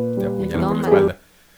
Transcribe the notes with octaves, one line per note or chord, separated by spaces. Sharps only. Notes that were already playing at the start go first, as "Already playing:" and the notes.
Already playing: A#2 B4
G3
E2
G#4
G3 G4